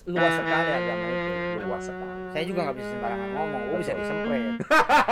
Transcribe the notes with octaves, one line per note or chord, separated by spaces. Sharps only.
E3
E3
F3
F#3
G3
G#3
G3
G#3
G#3
A#3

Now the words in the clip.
luas sekali agama itu. luas sekali. Saya juga nggak bisa sembarangan ngomong, gue bisa Betul. disempret.